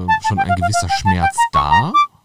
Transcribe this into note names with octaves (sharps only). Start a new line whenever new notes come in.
A5
A5
G5
F5
F5
F5
G5
A5
G5
A#5
C#6
A#5
D6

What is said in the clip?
äh, schon ein gewisser Schmerz da,